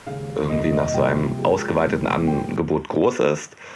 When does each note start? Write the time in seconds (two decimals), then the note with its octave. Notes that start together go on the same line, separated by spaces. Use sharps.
0.06 D#2 C#3 G#3 F5
0.50 F2 C3 D#3 G3 A#3 D#5
0.72 D#5
0.83 D#5
0.94 C2 C3 F3 A#3 G5
1.39 G#2 F3 G#3
1.82 C#2 C3 G3 A#3
2.27 G2 G3 A#3 G5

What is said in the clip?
irgendwie nach so einem ausgeweiteten Angebot groß ist.